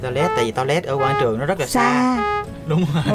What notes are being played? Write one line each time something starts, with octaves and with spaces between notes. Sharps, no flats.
A4
G#4
G4
G#4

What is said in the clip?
toilet. Tại vì toilet ở quảng trường nó rất là xa, xa. Đúng rồi.